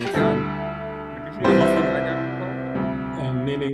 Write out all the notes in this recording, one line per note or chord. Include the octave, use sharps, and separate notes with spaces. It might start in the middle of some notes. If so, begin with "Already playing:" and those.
G4
D2 D3 G3 E4 A4
C2 C3 E3 G3 G4 C5
C5 E5
C5 E5
E4
D2 C3 G3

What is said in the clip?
vielen Jahren, mit wie vielen Jahren hast du ein Eigenheim gekauft? Ähm, nee, nee,